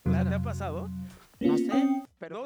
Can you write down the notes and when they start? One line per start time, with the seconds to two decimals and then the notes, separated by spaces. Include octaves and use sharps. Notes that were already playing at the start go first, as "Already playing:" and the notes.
0.06 F2 C3 F#3
1.41 A#3 B3 C#4 F4
1.71 C4 C#4 G5 D#6